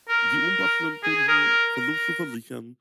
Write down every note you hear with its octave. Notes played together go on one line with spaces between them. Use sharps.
A#4
G#4
A#4
A#4